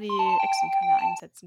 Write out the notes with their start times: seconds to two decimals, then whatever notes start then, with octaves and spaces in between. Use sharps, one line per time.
0.09 C6
0.19 A5
0.29 A5
0.40 G5
0.82 G5
0.99 A5